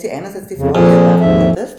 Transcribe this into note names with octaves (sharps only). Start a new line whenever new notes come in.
F2 C#3
F2 A#2 F3 G#4
D#2 G#2 E5